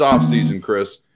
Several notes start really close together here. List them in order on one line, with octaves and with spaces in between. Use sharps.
B3 A#3 D#3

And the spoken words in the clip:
offseason, Chris,